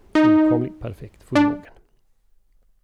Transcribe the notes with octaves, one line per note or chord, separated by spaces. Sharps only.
D#4
D4